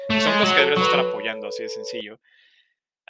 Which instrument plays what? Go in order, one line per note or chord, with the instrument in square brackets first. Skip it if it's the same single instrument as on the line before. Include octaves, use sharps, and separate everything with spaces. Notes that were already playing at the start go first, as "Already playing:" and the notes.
Already playing: [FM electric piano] C#5
[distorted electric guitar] A3
G#3
F#3
[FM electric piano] A4
[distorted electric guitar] F#3 [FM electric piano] B4